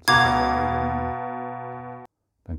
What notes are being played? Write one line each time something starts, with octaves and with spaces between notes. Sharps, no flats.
B2 F5 A#5 D6 G#6